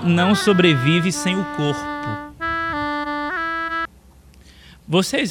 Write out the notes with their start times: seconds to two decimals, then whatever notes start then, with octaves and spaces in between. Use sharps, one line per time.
0.18 B4
0.25 A4
0.33 G4
0.41 F#4
0.49 E4
1.13 D4
2.41 E4
2.73 D4
3.05 D4
3.30 F#4
3.37 E4
3.69 E4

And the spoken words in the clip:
não sobrevive sem o corpo. Vocês